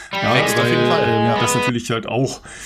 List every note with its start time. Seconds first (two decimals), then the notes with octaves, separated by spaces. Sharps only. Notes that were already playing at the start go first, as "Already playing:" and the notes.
0.13 G3
0.37 G#3
1.36 B3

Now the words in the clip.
Ja, Wächst weil auf jeden Fall, ähm, ja. das natürlich halt auch